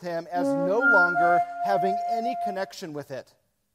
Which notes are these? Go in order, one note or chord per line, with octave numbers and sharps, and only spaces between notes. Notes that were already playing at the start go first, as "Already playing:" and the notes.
C#4
F6
F5
F5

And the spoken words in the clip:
him as no longer having any connection with it.